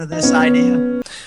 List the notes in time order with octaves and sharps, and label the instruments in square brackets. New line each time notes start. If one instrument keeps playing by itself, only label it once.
[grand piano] D#4
[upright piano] B3 [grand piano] C#4
[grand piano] C#4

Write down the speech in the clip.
of this idea?